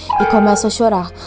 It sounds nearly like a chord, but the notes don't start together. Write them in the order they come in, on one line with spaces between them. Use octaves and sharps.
A#5 G#5 G5 A#4 A4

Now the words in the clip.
e começo a chorar,